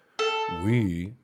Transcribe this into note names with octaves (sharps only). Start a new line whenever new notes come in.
A4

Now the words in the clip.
We